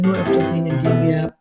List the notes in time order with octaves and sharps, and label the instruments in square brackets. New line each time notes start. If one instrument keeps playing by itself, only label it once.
[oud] A2
G2
[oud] F2 [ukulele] E4 G4 C5 G5
[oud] G2
C3
[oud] B2 [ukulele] E4 A4 E5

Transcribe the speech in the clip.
nur öfter sehen, indem wir